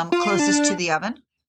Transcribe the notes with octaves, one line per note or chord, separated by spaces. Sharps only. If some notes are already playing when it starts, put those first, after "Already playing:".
F4
D4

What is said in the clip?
um, closest to the oven.